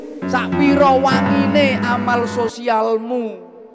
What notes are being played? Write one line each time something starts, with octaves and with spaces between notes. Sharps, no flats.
F#2
F2
F#2
G2
G#2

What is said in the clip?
sakpiro wangine amal sosialmu.